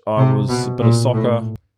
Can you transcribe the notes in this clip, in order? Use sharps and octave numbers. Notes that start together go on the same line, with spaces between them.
C3
B2
A#2
A2